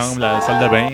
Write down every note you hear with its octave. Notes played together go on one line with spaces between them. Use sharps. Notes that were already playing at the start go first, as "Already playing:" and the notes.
A3 G5 A5
G#5 A#5
F4
G5 A5
A3 G5 A5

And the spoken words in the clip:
chambres, la salle de bain.